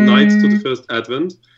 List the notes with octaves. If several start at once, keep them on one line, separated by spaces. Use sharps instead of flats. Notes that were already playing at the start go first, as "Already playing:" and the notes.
Already playing: G#3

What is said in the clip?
night to the first Advent,